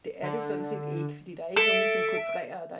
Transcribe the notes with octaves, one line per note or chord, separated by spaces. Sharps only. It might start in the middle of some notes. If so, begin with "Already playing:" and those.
D3
A4 E5 D7